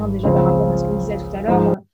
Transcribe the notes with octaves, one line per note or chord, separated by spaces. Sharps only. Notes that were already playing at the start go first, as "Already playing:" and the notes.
Already playing: G#1 G2
C#2 C#3 F3 G#3 C4
G#2 F3 G#3 D#4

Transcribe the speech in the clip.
Hein. Déjà par rapport à ce qu'on disait tout à l'heure,